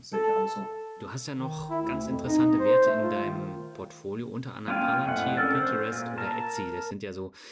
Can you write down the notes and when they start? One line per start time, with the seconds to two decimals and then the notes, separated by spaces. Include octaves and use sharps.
0.13 A4
1.34 D#3
1.70 E4
1.82 D2
2.07 F2
2.27 D#4
2.60 C5
2.86 A3
3.02 F4
3.23 D#3
4.68 A#3 C#4 F4 F5 G5 G#5
5.05 F2 A2 F#5
5.37 C#4 A4 A#4 D5
5.55 C5
5.91 A#2
6.18 A#4 A5